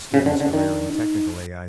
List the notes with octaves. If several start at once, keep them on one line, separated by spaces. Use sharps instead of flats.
C#3 C#4
D3
D3
D#3 D4
D#4